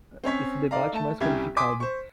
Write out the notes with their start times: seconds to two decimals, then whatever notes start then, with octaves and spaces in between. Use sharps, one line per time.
0.24 C4 C#4 C#5 B6
0.71 D#4 A4 D5 F5 A#5
0.93 A3 A5
1.20 C2 G3 C#4 E4 G4 G#6
1.56 G#5 C6 D6 D#6 B6
1.80 C5 C#6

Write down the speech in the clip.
esse debate mais qualificado